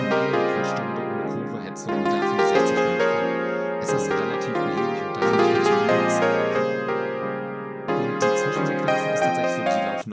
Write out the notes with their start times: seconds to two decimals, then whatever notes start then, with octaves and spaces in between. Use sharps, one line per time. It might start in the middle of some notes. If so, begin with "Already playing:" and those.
Already playing: C#3 G3 C4 C5 D#5
0.11 G4 A#4
0.33 F4 G#4
0.56 C#3 G3 C4
1.22 D#3 G#3 C#4
1.89 D#3 G#3 C#4 F4
2.05 F4
2.22 G4
2.39 G4 A#4
2.55 F3 A#3 C#4 G#4 C5
2.77 G#4 C5
3.00 A#4 C#5
3.22 F3 A#3 C#4
3.88 D#3 G3 C#4 G#4 C5
4.11 G4 A#4
4.34 G4
4.55 D#3 G3 C#4 F4
4.77 G4
5.22 A#2 F3 G#3 C4 G4 A#4
5.33 G4
5.39 F4 G#4
5.55 G4
5.66 G#4
5.72 G4
5.88 A#2 F3 G#3 C4 C5 D#5
6.22 A#4 C#5
6.55 C#3 G3 A#3 G#4 C5
6.88 G4 A#4
7.22 C#3 G3 A#3
7.88 D#3 G3 C#4 F4 G#4
8.22 G#4 C5
8.55 D#3 G3 C#4
8.88 D#5 G5
9.22 F3 C4 D#5 G5
9.43 C5 D#5
9.66 C#5 F5